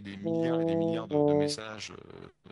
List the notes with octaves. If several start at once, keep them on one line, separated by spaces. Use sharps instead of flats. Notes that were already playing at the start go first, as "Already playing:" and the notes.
E3
D3